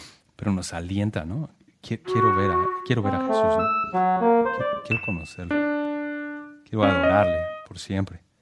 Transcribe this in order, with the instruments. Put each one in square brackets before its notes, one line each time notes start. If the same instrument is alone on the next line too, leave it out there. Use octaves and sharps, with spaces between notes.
[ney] F#4
[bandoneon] C4
A3
E6
F#3
A#3
C5
D5
[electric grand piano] E7
D4
C#4
D#5